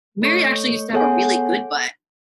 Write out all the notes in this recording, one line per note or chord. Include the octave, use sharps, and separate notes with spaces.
A3 A4 C#5 C#6
B3 G#4 A4 C#5 F#5 G#5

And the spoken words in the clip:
Mary actually used to have a really good butt,